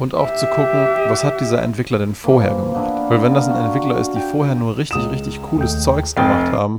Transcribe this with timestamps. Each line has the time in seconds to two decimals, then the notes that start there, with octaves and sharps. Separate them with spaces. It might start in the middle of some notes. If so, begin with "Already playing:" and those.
0.22 G4 E5
2.24 E3 F3 A#3
2.74 A#3 B3 D4 E4
3.31 F4 A#4 F#5
3.50 F#4
4.16 G5
4.91 C#2 D#6 E7
5.56 D#2 A3 G5
6.17 F1 C4 D#5 G5 D#6 A6 C7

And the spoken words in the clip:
Und auch zu gucken, was hat dieser Entwickler denn vorher gemacht? Weil wenn das ein Entwickler ist, die vorher nur richtig, richtig cooles Zeugs gemacht haben,